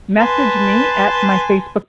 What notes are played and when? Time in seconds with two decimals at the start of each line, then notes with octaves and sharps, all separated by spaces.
0.19 B4 G#5 A5 C6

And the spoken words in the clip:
message me at my Facebook